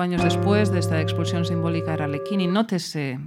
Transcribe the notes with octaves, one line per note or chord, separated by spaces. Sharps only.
G#2 F3 G4 C#5 F5 D#7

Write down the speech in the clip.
años después de esta expulsión simbólica de Arlequín, y nótese